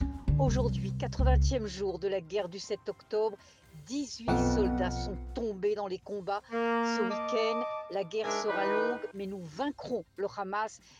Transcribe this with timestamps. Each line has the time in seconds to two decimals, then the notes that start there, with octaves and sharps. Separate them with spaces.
0.01 C#4
0.28 D3
0.48 C2
1.19 C#2
4.28 B1 F2 F3 B3 F#5
6.51 A#3
7.10 D#5 A5 D6
8.24 G#2 G#3 D4 A#4 E5 G#5
8.48 E3 D#4 G4 B4